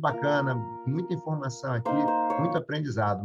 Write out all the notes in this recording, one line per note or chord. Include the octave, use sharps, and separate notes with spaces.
A#3 F4 A#4
A#3 D#4 C5
C5
C#5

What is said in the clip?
bacana, muita informação aqui, muito aprendizado.